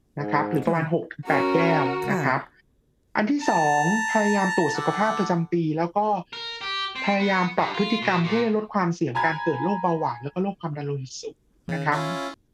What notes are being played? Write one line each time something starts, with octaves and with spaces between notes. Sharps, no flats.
G#2
C#4 F#4 A#4
A5 A#5
D3 F#5
A#4
G4
C4
B3
G2
F4
B2
A#2
G#5 A#5 B5 G#6
C#3
C#4 E4 F4